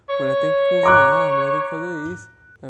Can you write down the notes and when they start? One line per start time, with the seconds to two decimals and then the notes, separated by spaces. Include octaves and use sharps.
0.09 C#5
0.83 A#5 D6 F#6